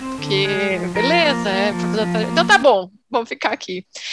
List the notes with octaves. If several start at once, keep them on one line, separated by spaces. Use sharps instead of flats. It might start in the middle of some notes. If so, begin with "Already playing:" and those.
Already playing: C4 C5
D3
G#3
F3
F3 A#4
A#3
A#3
F3
F3
A#3